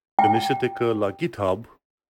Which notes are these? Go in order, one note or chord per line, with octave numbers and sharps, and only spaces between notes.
G5